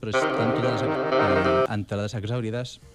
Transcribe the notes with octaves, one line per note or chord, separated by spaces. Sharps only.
C3
D#3
C3
D#3
C3
D#3
C3
D#3
C3
D#3
C3
D#3
C3
D#3
C3
D#3
C3